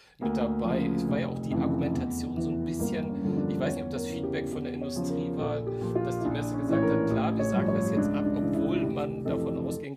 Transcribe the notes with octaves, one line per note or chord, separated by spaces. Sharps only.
D2 A#3
C#3 F3
F1
F2 C#3 E3
E2
E3
G1 A#3
C#4
G2 D3 F3
D4
E2 C#5
A#4
C#3 E3
G4
E2 G4
C#5
C#3 F3
A#4
A#1 A4
G4
A#2 F3
F4
E4
A#1 D4
C#4
A2 E3 C#5
A#4
A1
C#5
G2 F3
C#5
C#2 D4
D4
C#3 E3
E4
F1 G4
F2 E3 A4
A4